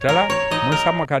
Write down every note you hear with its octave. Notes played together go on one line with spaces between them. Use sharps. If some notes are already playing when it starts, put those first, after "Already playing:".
Already playing: C#5
A#4
C#5
F#3 D#4 D#5
A#4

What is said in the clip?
là. Moi, ça m'a